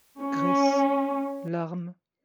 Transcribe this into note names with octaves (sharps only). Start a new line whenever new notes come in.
C#4